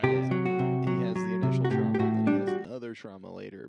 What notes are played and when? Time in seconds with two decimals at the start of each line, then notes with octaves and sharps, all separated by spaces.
0.03 C3 G4
0.31 F#3
0.46 F#4
0.59 C3
0.87 F#3
1.16 F#3
1.43 C3
1.65 F#4
1.70 A2 G4
1.95 G4
1.99 A2 F#4
2.27 G3 D4
2.47 F#4